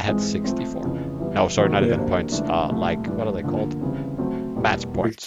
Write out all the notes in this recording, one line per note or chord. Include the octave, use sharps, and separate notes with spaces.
G#2 E3 G#3 C4
F3 A3 C4
F2 C#3 E3
E3 G3 B3
C3 D#3 F#3 A#3
F#3 A#3 D4 G4 C5
C#2 C#3 E3 A3 D4
C2 A#2 F3 A3
G2 E3 A3 D4
D3 F3 A#3
C#3 E3 G3 C4
F#3 A3 C4
E2 B2 G3 A#3
A2 F#3